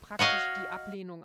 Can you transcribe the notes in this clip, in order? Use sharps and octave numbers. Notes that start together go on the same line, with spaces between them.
F#4 C#5 D#5 F5